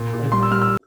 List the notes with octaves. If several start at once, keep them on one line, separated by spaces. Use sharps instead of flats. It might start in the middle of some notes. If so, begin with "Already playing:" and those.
Already playing: A#2
A#2
G3 C6
E6
G3 F6
E6